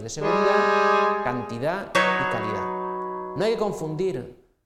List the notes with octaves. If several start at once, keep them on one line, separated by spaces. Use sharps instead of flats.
G3 G#3 G#4
F#3 D#4 B4 C#5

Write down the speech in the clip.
de seguridad, cantidad y calidad. No hay que confundir